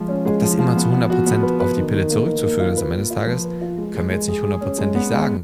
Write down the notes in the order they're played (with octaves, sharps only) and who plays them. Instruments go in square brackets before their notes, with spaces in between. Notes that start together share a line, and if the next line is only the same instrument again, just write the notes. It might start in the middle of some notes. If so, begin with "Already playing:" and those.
Already playing: [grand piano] F3 G#3 F4
C#4
G#3
F3
F3
B3
B3
F#4
B3
B4
B4
D#3
D#3
A#3
D#3
A#3
F4
B4
A#3
F4
F3
B4
F4
G#3
G#3
G#3
G#4
G#4
C#4
G#3
B3
G#3